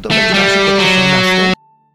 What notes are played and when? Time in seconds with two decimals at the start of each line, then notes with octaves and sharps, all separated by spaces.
0.11 A3
0.34 G3
0.78 F#3